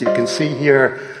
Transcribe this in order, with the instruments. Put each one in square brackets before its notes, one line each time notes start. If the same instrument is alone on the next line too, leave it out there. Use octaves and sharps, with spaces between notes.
[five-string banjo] G3 F4 C5 D#5